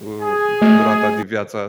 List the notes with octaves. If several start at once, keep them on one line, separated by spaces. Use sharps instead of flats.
G#4
A3